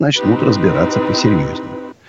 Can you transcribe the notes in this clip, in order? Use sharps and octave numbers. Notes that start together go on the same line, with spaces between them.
C4 D#4 E4 G4 B4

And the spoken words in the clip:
начнут разбираться посерьезнее.